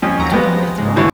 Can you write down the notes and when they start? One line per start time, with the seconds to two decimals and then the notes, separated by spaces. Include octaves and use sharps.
0.02 F2 C#4
0.19 D#2 F#3 A#5
0.32 F3 G#3 B3 G4 A#6
0.78 G#2 C#3 G#3
0.96 D3 E3 C#5